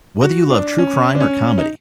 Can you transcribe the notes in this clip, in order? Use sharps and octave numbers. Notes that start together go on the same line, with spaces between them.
F#4
D4
C#4
D4
C#4
D#4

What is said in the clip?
Whether you love true crime or comedy,